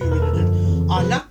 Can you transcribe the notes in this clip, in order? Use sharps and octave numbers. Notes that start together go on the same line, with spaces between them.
E2 B2 B4
A#4
A4
F#2 D3 F3
F2 C#3 E3
C3 F3 B4